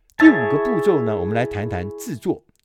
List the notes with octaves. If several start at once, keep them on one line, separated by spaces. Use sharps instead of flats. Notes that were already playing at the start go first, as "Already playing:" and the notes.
E4 G#4 C#5 E5 A5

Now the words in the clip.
第五个步骤呢，我们来谈谈制作。